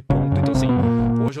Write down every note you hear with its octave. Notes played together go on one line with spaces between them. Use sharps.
G1 C#3 C#4
F#2 C#3
C#4
G1 C3 C4
B2 B3
F#2 C#3
A#2 A#3
G1